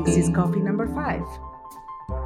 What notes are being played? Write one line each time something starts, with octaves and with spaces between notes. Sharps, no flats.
E3 F3 C4 D4 G#4 A4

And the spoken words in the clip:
This is coffee number five.